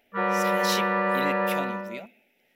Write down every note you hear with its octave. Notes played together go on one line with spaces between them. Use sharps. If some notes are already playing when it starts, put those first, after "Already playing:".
F#3 G3 A#4 B4 D5